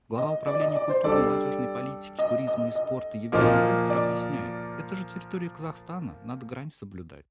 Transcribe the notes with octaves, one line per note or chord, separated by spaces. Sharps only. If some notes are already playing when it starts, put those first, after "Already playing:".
D#5
D5
D#5
D5
C5
G3 D4 A4 D5
D#5
D#5
D#5
A#2 F3 A#3 D#5
D5